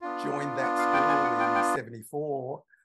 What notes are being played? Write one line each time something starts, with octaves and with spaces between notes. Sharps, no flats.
B3 D4 F4
F#5
F5
G5
G#5
F#5
G5
G5